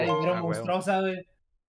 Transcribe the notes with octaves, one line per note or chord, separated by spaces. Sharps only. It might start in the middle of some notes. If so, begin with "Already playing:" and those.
A#4 C#5 F5 A5 C6